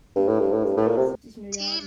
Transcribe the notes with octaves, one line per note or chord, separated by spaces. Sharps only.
G2
A2
G2
A2
G2
A2
A#2
C3